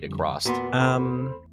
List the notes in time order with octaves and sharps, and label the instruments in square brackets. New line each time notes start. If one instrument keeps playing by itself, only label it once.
[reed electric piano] F2 D3 G3
[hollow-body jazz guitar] A#2 B3 [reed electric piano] F#4 C6
[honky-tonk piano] C4 C5 B5 [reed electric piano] A4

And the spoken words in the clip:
to cross? Um,